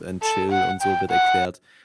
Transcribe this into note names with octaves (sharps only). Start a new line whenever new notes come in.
A4
F#5
G5
F#5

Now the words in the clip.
and Chill und so wird erklärt.